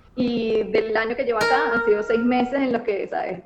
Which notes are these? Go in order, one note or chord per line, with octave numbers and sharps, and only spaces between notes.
A#4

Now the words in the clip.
Y del año que llevo acá han sido seis meses en los que ¿sabes?